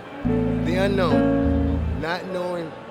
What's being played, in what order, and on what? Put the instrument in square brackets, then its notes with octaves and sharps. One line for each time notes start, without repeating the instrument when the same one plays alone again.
[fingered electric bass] A1 [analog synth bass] B3
[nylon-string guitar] A#3 C#4
[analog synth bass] D#2